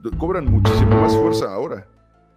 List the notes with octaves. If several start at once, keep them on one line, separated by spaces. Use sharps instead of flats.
E3
G2
A2
G2
A2